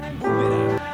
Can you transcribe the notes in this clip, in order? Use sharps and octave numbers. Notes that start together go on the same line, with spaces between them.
A2 E3 G4